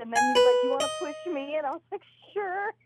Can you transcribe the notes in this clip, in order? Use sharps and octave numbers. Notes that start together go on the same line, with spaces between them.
G#5
B4
D#5